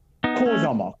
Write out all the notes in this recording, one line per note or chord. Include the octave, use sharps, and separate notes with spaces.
B3 D#4
A3 C#4